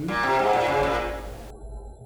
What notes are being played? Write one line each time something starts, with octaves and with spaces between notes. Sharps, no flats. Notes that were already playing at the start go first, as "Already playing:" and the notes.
A#2
C3
G#2
A#2
C#3
A#2